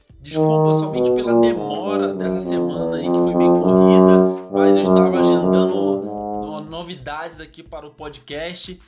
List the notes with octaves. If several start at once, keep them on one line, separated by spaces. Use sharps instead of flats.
D#3
B2
A#2
G#2
G2
F#2
F2
E2
F2
F2
F#2
G2
F#2
F2
F#2
G2
G#2